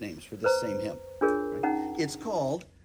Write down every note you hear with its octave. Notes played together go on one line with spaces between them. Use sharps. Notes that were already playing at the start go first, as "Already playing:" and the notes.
B4 C5 A#5
D4 F4 G#4 A#4 C#5
C#4 D#4 F#5 A#5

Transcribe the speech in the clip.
names for this same hymn. Right? It's called